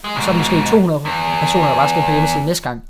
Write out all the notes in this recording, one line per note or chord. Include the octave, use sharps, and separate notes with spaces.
G#3
G#2 B2
E2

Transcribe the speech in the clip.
Og så er det måske 200 personer, der bare skal ind på hjemmesiden næste gang,